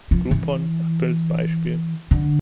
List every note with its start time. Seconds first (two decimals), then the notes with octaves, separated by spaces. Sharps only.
0.11 F3
0.31 E3
2.11 D3